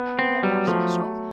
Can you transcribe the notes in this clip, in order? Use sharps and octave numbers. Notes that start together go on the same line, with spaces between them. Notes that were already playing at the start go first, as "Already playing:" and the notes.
Already playing: B3
B3 C4
F#3 G3
F3 A3